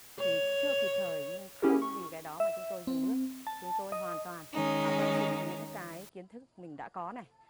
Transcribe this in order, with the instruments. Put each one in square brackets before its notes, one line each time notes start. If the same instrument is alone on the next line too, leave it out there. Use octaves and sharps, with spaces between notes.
[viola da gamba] C#5
[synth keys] C#4 E4 G4 G#4 A#4
C#6
[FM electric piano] E5
C4
A5
D#5
[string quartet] D#3 G#3 C#4 D#4